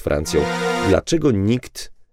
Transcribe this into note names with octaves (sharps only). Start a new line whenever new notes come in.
F3 B3 A#4 F5 A#6